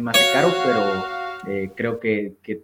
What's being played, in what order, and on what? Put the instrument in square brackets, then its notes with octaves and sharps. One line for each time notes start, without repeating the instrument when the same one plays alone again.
[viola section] F#4 F5 [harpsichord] C#5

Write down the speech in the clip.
me hace caro, pero eh, creo que,